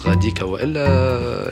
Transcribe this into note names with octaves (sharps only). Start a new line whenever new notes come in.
F#2 F3 B5
F#2 F3 A#5